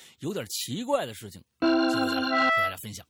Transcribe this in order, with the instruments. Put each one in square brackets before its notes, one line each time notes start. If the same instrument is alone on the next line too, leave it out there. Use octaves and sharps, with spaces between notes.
[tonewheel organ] C4 F6 [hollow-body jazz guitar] E4
[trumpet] E5